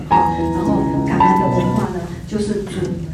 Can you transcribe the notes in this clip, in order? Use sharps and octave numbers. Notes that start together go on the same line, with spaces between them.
E2 G#5 A#5
E3
C#2
C#2
F#3 A5 B5
B2